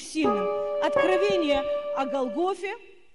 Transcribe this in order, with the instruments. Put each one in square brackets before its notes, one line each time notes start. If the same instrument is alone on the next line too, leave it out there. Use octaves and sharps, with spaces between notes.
[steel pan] G#4 [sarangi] D5
[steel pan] C#5